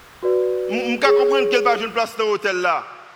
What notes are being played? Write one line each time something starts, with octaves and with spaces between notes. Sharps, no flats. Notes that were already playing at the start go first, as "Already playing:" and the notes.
F#4 B4 D5
G#4 C#5